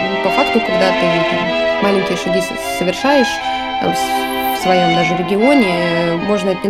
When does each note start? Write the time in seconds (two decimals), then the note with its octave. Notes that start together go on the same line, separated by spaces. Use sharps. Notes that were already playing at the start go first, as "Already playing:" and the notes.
Already playing: A3 C4 D#4 G4 E5
0.29 F5
0.67 A3 C4 F4 A4 E5
1.46 B3 E4 G#4 E5
1.85 D5
2.24 C#4 E4 G4 E5
2.64 F5
3.03 C4 E4 A4 G#5
3.43 G5
3.82 C4 E4 G4
4.60 A3 C4 F4 F#5
5.39 A3 C4 E4 G#4 F5
5.79 E5
6.18 C4 D#4 G#4 D#5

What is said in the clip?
по факту, когда ты там маленькие шаги совершаешь э, своем даже регионе. Можно это не